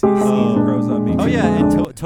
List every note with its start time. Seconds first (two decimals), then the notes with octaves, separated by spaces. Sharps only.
0.03 G#3 G4
0.21 G#3
0.38 A#2
0.56 A#2 D4
0.74 G#3
0.91 G#3
1.09 F2
1.26 D3
1.44 G#3
1.61 D4